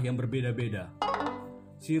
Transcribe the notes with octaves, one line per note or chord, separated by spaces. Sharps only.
G#4
C#5
G#3
D4
B3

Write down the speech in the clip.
yang berbeda-beda. Si